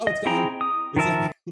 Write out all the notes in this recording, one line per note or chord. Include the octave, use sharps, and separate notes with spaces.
D#5
C4 E4 G#4 G5 A#5
D#6
D#3 F3 A#4 E5 A5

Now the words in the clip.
Oh, it's gone. It's like,